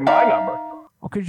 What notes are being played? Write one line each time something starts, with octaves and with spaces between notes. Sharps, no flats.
D#4 D5 E5 F5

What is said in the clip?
my number? Because